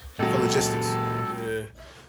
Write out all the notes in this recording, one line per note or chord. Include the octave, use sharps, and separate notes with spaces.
C#2 A#2 F#3 C#4 A4